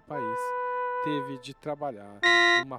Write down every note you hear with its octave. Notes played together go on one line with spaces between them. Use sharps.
B4
F4 A#6 B6